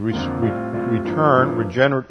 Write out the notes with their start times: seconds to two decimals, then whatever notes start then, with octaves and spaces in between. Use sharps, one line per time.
0.11 F2 D3 F3 A#3 F4
0.42 A2 G3 C4 F4
0.73 A2 G3 C4 F4
1.04 G2 F3 A#3 E4
1.36 G2 F3 A#3 E4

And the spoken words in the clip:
re- re- return regenerate